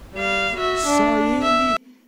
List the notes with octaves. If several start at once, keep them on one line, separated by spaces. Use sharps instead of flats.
G3 F5
F#4 E5
D4
E5